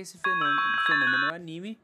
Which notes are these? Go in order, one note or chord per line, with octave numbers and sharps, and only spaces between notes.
C#6 G#6
E6 G6
C#6
E6 G6
G#6
C#6 A6
G#6
F#6
G6